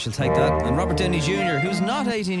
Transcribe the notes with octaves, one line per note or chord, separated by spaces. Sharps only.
D#2
D3
F5
G#3